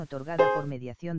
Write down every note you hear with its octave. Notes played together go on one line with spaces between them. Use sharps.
G#4 C5